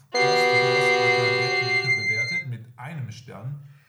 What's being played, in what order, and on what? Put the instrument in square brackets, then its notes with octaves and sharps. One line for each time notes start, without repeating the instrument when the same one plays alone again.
[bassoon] B3 [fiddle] F#4 G4 [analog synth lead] C7